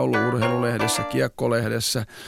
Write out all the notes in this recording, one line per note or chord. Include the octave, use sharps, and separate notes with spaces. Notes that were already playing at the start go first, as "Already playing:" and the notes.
G#3 B3 B4 D5
C4 F4 A#4 C#5
B3 D4 E4 D5
A#3 D4 D5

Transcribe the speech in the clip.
ollut urheilulehdessä, kiekkolehdessä,